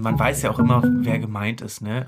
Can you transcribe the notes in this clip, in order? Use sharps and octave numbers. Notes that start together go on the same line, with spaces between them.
C#2 C#3 E3
G2 D3 A#3
B3
D#3